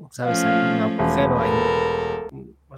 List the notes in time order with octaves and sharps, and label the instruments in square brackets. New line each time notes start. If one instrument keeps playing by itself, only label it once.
[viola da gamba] F3 A3 C#4 [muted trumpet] F5
[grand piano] E1 [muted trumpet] B4
[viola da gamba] A4 A#4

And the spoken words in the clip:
¿sabes? Hay un agujero, hay un, o